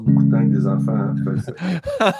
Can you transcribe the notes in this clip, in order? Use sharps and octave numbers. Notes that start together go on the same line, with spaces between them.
C#3 E3 G#3 C#4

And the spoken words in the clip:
beaucoup de temps avec des enfants. Hein,